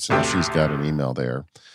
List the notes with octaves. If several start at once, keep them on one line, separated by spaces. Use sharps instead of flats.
A1 D2 C3 G5